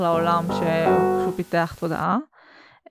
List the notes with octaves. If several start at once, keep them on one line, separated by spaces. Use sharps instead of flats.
G1
G1
G1 F#4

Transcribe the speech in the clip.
לעולם שהוא פיתח תודעה.